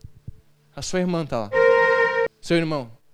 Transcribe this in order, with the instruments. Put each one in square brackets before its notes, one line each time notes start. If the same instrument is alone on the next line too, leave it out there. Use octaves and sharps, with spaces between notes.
[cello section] A#4 [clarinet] C5